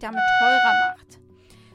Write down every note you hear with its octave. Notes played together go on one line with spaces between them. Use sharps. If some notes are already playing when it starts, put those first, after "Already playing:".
F#5